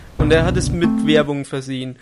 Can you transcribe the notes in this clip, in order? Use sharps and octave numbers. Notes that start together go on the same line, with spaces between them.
F#1 C2 B2 D3
A3 C4